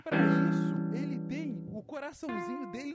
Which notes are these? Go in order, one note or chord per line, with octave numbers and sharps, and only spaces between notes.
E3 G3 B3 C#4 D4
F4